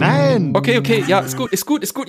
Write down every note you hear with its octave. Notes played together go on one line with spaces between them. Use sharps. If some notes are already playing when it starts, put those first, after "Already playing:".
Already playing: C3 D#3
C#3
C3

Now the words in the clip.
Nein! Okay, okay, ja, ist gut, ist gut, ist gut.